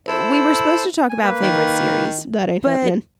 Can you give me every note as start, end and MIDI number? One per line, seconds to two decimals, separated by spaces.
0.08 0.90 64
0.08 0.84 69
0.08 0.84 72
0.08 0.84 88
1.10 1.20 80
1.23 2.05 58
1.23 2.05 71
1.42 2.22 51